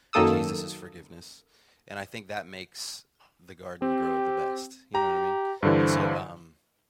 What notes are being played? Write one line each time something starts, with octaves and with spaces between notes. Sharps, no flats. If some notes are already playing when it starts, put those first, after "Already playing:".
F#2 D#3 A#3 A4 D#6 E6
C4 G4
G4 A#5
G2 D3 E3 C5